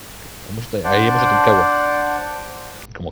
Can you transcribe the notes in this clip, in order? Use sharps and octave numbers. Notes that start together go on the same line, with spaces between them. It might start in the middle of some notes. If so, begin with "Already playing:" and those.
D4 C5 D5 F#5